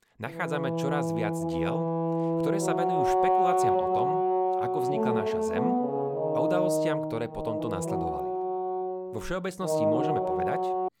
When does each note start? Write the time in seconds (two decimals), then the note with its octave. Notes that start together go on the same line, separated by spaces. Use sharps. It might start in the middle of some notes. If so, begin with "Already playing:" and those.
0.24 E3
1.41 E3
2.58 F#3
3.76 F#3
4.93 A3
5.22 A3
5.52 B3
5.80 C#3
6.11 D#3
7.27 D#3
7.57 E3
7.86 F#3
9.62 D#3
9.92 F#3
10.21 F#3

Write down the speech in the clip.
nachádzame čoraz viac diel, ktoré sa venujú špekuláciám o tom, ako vznikla naša Zem a udalostiam, ktoré potom to nasledovali. Vo všeobecnosti môžeme povedať,